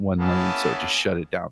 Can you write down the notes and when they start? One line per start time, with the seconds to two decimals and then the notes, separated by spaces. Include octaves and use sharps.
0.20 A#3 B3 C#4 E4 G#4 A5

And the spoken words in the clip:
one lane so it just shut it down.